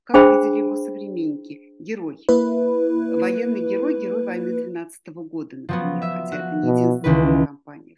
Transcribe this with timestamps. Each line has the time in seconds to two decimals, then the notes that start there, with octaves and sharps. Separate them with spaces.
0.14 D4 G#4 C5 G5 B5
2.29 A#3 E4 B4
5.69 F3 F#3 B3
6.02 E5
6.32 F#4
6.64 B2
7.04 C#2 D#3 E3 B4